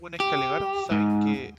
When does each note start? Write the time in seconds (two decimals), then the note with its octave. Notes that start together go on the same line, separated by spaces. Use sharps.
0.20 G4
0.91 G#2